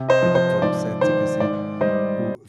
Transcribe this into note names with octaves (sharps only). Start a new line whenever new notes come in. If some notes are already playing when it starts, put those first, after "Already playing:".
Already playing: C3
C5 D#5
F3
C5
G#2 D5
D#3 C5
G#2 D5
G3 C5 D#5